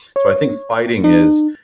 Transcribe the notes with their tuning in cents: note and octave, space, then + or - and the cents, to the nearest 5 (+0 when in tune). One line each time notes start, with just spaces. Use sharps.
C#5 -10
D#4 -40